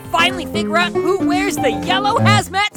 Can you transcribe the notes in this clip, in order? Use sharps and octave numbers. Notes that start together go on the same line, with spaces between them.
C4
G#3
F#4
D4
G5
F2
C4
A2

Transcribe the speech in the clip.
finally figure out who wears the yellow hazmat